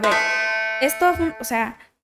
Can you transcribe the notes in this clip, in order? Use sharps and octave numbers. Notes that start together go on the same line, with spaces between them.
G#3
A3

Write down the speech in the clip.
ver, esto, o sea,